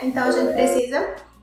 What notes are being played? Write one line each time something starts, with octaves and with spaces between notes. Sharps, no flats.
F4 A#4 C#5 D5
E5
D#5
F4 A#4 C#5 F5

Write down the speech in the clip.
Então a gente precisa